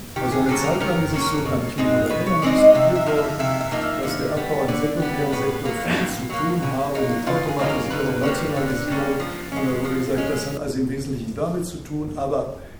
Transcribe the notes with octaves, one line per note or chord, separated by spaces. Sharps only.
D#3 G4
G#4
F#3 A#3 C#4 A4
A#4
D#3 A#4
F#3 A#3 C#4
B2
G#3 C4 D#4
B2 B4
C#5
G#3 C4 D#4 D5
D#5
C3 E5
E5
F3 A#3 D#4
E5
C3 E5
E5
F3 A#3 D#4
E5
D3
G3 B3
D3 D5
G3 B3
A2 B4
F#3 A#3
A2
F#3 A#3
C#3
F#3 A#3 D#4
C#3 F4
G#4
F#3 A#3 D#4
A#4
D3 B4
G3 A#3 C#4
D3
G3 A#3 C#4
F3
G#3 C#4
F3
G#3 C#4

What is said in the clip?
Also eine Zeit lang ist es so, kann ich mich noch erinnern, diskutiert worden, dass der Abbau im sekundären Sektor viel zu tun habe mit Automatisierung, Rationalisierung. Und da wurde gesagt, das hat also im Wesentlichen damit zu tun, aber